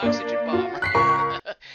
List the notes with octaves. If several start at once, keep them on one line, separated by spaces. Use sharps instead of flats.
A#3 D4
F4 F#4
F#6 B6 C7
C#2 A#4 C#6